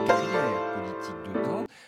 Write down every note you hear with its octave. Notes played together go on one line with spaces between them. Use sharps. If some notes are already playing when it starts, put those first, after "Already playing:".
Already playing: A2 G3 A4 D5
C5 F5
A4 D5
A2 G3 A4 D5